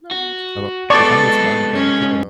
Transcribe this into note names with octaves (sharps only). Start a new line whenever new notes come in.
F#4
C3 G#3 B3 A4 D5 C#6
C#4